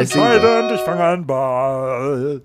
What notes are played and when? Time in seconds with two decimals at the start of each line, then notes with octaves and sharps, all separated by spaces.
0.12 F#4 D#5